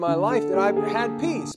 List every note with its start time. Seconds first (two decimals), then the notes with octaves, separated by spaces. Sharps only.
0.07 D3
0.30 D3 A4
0.53 A#3 G4
0.76 D3 G#4
0.99 A#3
1.21 D3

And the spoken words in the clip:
my life that I had peace